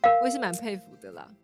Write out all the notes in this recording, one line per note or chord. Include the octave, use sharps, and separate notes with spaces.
A#4 F5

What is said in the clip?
我也是蛮佩服的啦。